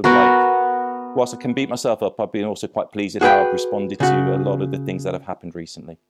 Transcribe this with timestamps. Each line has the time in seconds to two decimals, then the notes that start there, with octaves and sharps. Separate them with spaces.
0.04 B3 F#4 A#4
3.21 F#4 G#4 B4 G5
4.00 C#3 F#4